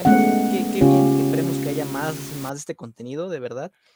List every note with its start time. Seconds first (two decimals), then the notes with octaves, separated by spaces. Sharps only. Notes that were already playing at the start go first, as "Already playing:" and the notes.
0.05 G#3 A3 B3 C#4 F#5
0.81 C#3 C#4 F4 G4 C#5